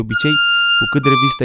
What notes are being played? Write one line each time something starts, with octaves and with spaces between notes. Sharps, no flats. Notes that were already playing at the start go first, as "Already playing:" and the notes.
F6
D6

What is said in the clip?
obicei, cu cât revista